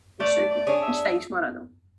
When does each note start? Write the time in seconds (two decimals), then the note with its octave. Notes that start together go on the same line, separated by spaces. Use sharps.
0.20 A3 D5
0.50 D5
0.67 D4 G#4 C#5
0.82 E5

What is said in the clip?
és, és fej is maradok.